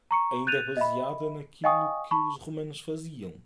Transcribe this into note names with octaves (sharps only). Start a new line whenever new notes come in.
A#5 C#6 C#7
F#6 G6 A6 D#7 F7
D#5 E5 B5
D#5 F5 G5 G#5 C#6 D#6
A5 B5 C#6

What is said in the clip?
ainda é baseada naquilo que os romanos faziam.